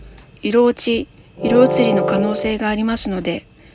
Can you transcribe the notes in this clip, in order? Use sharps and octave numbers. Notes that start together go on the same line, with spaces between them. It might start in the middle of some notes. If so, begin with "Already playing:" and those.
D3 F3 G3